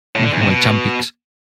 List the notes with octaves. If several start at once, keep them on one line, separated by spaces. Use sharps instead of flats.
A2
D3
E2
C3
B2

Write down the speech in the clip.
Ujú. como el Champix.